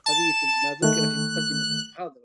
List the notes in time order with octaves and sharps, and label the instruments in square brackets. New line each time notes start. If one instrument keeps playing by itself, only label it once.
[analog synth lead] A5
[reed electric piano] D#3 A3 [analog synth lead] F#6